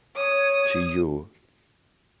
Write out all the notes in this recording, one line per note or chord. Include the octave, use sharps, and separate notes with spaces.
C#5 D#6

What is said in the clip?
to you.